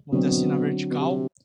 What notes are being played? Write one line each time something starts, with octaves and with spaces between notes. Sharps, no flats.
B2 D3 F#3 C4
B2
C3